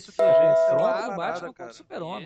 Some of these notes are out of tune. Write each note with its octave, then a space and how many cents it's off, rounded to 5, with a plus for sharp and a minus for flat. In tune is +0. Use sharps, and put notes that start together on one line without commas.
B4 +0 E5 -10